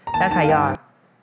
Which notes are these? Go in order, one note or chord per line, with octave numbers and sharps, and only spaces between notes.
A#5
D#2 A5
D#3 A5
F5
G2 G5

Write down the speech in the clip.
That's how y'all